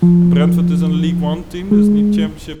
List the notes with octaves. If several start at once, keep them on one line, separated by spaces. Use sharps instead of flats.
F3
G#3